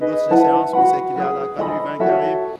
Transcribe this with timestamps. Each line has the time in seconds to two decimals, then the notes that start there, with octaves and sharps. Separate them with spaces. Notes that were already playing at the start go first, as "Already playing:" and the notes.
Already playing: D#4 G#4 B4 D#5
0.30 E4 B4 F#5 A5
0.73 F#4 B4 F#5 B5
1.16 G#4 B4 F#5
1.58 A4 D#5 G#5 B5
2.00 F#4 A4 C#5 E5